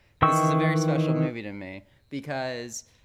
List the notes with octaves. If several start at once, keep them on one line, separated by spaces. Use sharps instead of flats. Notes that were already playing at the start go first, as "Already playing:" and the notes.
D#3 E3 G5 C#6 E6